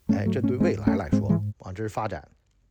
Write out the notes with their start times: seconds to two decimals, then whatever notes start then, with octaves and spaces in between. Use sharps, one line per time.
0.09 G#2 A3 C#4
0.26 F#3 A3
0.43 A3 C#4
0.60 G#3 C4
0.87 A3 C#4
1.12 G#2 G#3 C4
1.29 E3 G#3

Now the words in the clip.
哎，这对未来来说啊，这是发展。